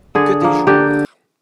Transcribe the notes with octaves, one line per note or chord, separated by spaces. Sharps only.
D3 G#4
F3 A#3
D3 G4